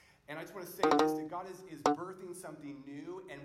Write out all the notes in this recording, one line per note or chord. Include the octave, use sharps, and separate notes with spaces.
D#3
D3
D#3
D3